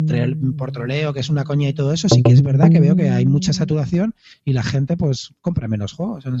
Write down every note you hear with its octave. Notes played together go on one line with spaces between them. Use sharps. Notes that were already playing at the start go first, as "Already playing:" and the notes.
Already playing: D#3
C#3
D#3
B2
B2
C#3
E3
F#3